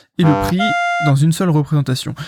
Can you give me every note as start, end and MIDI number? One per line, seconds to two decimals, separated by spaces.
0.22 0.49 43
0.60 1.09 77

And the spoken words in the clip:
et le prix dans une seule représentation.